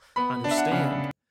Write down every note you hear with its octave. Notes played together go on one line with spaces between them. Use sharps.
B3 B5
D4
E5
F#5
C#3